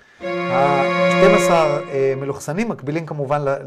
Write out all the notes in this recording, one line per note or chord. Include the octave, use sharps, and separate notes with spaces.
F3 F4 C#5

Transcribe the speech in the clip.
ה-12 אה, מלוכסנים מקבילים כמובן